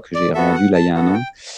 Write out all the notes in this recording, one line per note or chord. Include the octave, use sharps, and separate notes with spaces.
D5
B3 F#4 A4 E5
F#5
A5
B3 F#4 A4
G5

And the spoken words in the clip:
que j'ai revendu là il y a un an.